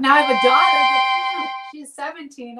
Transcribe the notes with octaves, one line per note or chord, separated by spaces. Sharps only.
G5 C6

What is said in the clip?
Now I have a daughter that's uh, she's 17.